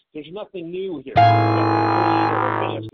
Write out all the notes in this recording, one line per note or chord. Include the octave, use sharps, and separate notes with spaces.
G#1 A2 F5 G#5